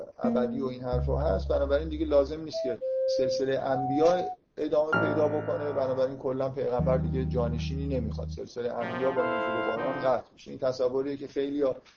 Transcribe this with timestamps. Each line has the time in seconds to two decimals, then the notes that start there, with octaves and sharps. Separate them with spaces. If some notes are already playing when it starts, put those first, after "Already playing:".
0.24 A#3
0.93 C#2
2.53 E5
2.81 C5
3.73 F#5
4.93 A1 F6
6.79 D#2 D#3 F#3
8.80 F#2 C3 F3
9.16 E4 A4 C5 F5
9.76 D3 E3 F3 C4 D#4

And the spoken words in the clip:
ابدی و این حرفا هست. بنابراین دیگه لازم نیست که سلسله انبیا ادامه پیدا بکنه. بنابراین کلا پیغمبر دیگه جانشینی نمی‌خواد. سلسله انبیا با نزول قرآن قطع میشه این تصوریه که خیلی